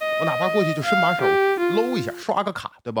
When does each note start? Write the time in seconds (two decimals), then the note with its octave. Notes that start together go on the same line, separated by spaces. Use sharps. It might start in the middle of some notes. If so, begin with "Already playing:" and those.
Already playing: D#5
0.84 F5
1.21 G4
1.60 F4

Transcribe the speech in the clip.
我哪怕过去就伸把手搂一下，刷个卡，对吧？